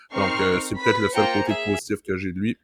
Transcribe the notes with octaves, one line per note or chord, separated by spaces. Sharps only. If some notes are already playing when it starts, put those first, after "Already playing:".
C4 D#4 A#4 C#6 F6 C7
B4 B5 B6
A#3 F4 C5 G5 A#5 C#7
G#4 E5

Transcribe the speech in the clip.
Donc, euh, c'est peut-être le seul côté positif que j'ai de lui.